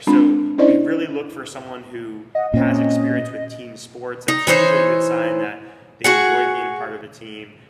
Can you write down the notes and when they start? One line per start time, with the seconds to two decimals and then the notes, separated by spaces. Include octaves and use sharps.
0.07 G#3 C4 D4 F4 B5
0.58 C#4 D4 E4 C5 D5 D#5
2.35 D#5 F#5
2.54 A#2 C4 C#4
4.28 D#4
4.47 E3 D#4 C5 C#5
6.04 F#4 G#4 F#5